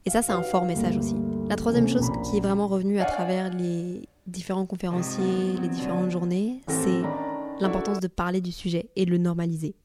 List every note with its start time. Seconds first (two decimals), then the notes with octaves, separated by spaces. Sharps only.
0.08 F5
0.28 D#4 F#4 B4 C#5 F5
0.74 D2 G2 G3 A#3
1.69 C3 F3 A3 A#3 C#4
1.98 A#1 A#2 C#4 A#5 B5
3.00 C#5 D5 F5 F#5 G#5
4.90 G#2 C3 D#3 F3
5.18 B3 F4 F#4
5.54 F#3 C4
5.77 B2 D3 F#3
6.67 A1 E3 C4 A4 A#6
7.02 D#3 C#4 D4 D5 A#5 B5
7.64 E4 F#4 A4 D5 E5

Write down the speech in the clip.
Et ça, c'est un fort message aussi. La troisième chose qui est vraiment revenue à travers les différents conférenciers, les différentes journées, c'est l'importance de parler du sujet et de le normaliser.